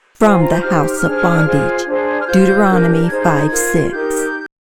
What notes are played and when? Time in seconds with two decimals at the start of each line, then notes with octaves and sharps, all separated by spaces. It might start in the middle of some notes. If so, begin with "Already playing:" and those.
0.21 F4 C5
0.31 G#5
0.41 A#5
0.52 G6
0.62 D#4 G4 C5 F6
1.03 D4 G#4 C5
1.44 F4 G#4 C5
1.85 D4 G#4 C5
2.21 F6
2.27 F4 C5 G6
2.68 D4 G4 A#4
3.09 D#4 G#4 C5 G#6
3.22 G6
3.36 G#6
3.51 F4 A#4
3.92 D#4 G4 A#4 G6